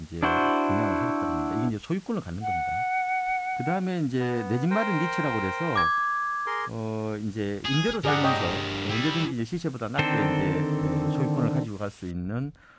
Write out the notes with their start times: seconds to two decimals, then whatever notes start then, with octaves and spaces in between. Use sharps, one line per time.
0.23 D4 E4 F#4 C5
2.42 F#5
4.20 B3
4.71 A#4 C5 G5
5.76 D6 G#6
6.47 G#4 A#4 C6
7.65 G#4
8.05 G2 G#4 A#4 D5 F#5
8.24 C#5 D#5 G5
8.89 G3 E4
9.99 D3 D#3 C4 A4 C5